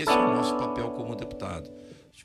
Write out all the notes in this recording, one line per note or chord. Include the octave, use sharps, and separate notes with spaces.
B3 C#4 D4 E4 A4